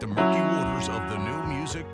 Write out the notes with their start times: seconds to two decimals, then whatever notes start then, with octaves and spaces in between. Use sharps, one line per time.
0.17 F#3 C#4 E4